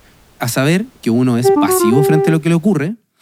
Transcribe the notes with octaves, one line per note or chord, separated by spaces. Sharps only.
G4
D4
F#4
F4
G4